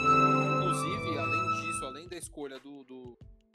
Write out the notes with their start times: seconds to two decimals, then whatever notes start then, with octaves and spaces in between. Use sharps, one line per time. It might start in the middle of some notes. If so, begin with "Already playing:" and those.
Already playing: E2 D3 G3 C4 E6
0.35 E6
0.77 A1 G2 E3 D6
1.20 E6